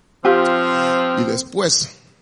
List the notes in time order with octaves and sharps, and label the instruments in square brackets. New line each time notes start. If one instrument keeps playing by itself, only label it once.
[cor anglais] F3 [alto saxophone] C4 [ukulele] F4 G4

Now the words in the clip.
Y después,